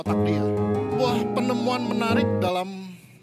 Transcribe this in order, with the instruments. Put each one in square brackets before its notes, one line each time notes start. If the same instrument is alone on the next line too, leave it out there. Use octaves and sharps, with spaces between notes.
[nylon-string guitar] G#2 [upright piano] G#4
[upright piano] G#4
[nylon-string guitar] G#2 [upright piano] G#4
[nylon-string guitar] C3
[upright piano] G#4
[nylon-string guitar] D3
[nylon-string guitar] A#2 [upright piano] G#3
[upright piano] G#3
D4
G#3
[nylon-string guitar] G#2 [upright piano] A#3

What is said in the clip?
otak dia? Sebuah penemuan menarik dalam